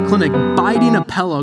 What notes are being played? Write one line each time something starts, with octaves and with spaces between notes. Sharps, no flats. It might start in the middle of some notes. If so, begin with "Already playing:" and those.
Already playing: F#2 G3
B3
E3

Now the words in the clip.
clinic, biting a pillow,